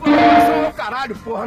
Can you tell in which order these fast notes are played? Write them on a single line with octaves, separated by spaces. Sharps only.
D4 D#4 D#5 F5 A#4